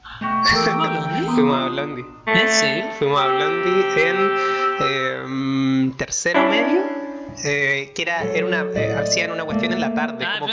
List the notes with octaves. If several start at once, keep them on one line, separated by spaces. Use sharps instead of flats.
A3 F#4 G4 D#5
E3 A3 G4 A4 A#4 G5 A#5 E6
B3 G4 A#5 C6 D#6
D4 F4 D#5 F5
A3
G4 E6
C#4 D4 E4
F#3 A4
A2 D5 D#5
A3 A#3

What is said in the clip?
¿Fuimos a Blondie? Fuimos a Blondie. ¿En serio? Fuimos a Blondie en eh, mm, tercero medio. Eh, que era, era una, eh, hacían una cuestión en la tarde, Ah, como Blondie